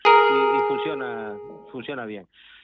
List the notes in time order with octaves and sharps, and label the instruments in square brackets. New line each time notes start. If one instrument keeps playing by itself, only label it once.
[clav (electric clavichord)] G#4 A#4